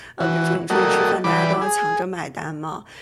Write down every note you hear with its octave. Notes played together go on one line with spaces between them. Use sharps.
E3 F#4
F#3 G3 A#3 F#4 A4 D#5
E3 G3 D5 B5 D6
G#4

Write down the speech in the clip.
呃，比如说你出去吃饭，大家都要抢着买单嘛，